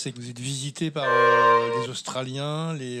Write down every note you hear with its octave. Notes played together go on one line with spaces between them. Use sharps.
A#4 C5 D5 C6